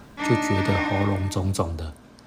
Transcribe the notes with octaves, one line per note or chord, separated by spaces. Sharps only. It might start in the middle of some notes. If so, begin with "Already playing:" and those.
D4 D#4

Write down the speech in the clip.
就觉得喉咙肿肿的，